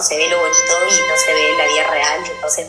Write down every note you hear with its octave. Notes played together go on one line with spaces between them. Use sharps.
C5 C6